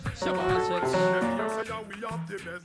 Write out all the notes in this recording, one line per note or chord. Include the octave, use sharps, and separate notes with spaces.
F#3
F#4
A4
C3
F#3
A#2
A3